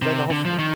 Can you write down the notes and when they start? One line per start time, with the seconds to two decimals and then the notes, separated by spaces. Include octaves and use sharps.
0.02 C3
0.31 D3
0.45 F3
0.59 D#3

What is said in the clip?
seine Hoffnung.